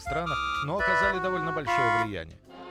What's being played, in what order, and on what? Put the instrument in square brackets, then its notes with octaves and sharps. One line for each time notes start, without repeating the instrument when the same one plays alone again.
[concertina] F5
D6 D#6 F6
B4 D5 E5 B5
F#4
F4 F5 B5 C#6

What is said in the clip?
странах, но оказали довольно большое влияние.